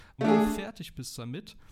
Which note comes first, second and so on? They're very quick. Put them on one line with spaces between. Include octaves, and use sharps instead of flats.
A3 D4 G#4